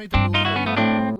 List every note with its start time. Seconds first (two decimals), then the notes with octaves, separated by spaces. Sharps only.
0.14 G2 C4 D4
0.34 D#4 F4
0.45 E4 F#4
0.56 B3 C#4
0.66 A3 B3
0.77 A2 C4 D4